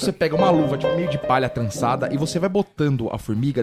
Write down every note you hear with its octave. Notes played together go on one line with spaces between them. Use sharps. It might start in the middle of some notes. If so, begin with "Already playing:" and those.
D5
D#3 G3 C4 C5
D#5
D5
C5
D5
D#5
D5
D3 F3 G#3 C4
D#5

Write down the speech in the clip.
você pega uma luva, tipo, meio de palha trançada, e você vai botando a formiga,